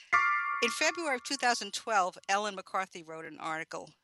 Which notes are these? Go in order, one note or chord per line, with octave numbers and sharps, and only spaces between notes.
C#6 D6 F6 A6 B6 C7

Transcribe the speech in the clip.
In February of 2012, Ellen McCarthy wrote an article.